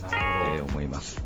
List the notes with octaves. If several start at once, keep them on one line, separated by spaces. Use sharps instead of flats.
G#4 A#4 C#5